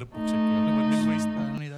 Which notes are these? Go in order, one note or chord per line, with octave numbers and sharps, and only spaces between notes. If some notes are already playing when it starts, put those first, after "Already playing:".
A3 D#4